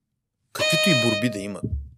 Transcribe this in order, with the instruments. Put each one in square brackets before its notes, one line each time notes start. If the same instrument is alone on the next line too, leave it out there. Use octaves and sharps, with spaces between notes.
[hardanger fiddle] D#5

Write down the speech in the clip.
каквито и борби да имат,